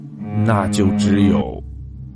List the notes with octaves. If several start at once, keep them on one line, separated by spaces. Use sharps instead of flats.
G#2